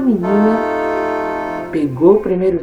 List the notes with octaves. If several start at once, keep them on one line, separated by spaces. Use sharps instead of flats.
A3 D#4 F4 A4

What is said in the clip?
menina, pegou o primeiro